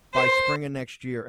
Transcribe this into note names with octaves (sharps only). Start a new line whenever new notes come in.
C5